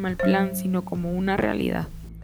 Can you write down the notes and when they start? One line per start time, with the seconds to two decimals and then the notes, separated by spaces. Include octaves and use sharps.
0.20 F#3 C5